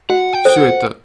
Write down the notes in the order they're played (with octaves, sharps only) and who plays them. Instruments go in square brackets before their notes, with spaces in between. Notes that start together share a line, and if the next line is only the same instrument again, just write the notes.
[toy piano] F#4 [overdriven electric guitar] F#5
[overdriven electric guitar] G5
[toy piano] A4 C5 [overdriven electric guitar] G5
[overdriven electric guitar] F#5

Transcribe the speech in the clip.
все это